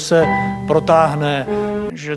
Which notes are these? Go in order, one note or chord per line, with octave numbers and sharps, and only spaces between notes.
D#2 B2 G3 G5 B5 B6
C2 F2 G#3 G#4